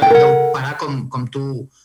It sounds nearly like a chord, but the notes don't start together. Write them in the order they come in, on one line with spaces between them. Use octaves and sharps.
G5 A4 A#4 F#5